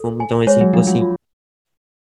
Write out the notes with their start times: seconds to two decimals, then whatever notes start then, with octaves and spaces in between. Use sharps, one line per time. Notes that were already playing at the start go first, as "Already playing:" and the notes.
Already playing: A4
0.20 G#5
0.47 G#3 C#5
0.61 F#3
0.73 F3 D4
0.87 F#3
1.00 F4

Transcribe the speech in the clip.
Vamos dar um exemplo assim.